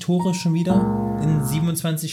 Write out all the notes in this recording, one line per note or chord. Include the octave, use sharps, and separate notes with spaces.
A#5
C#2 A#2